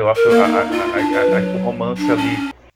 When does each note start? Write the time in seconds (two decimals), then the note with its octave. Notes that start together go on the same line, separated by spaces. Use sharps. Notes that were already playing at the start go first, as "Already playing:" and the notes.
0.16 A#4
0.30 A#3
0.44 D#4
0.71 F4
0.97 D4
1.13 B4
1.30 F#3
1.98 D4
2.18 C#4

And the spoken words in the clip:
Eu acho a, a, a, o romance ali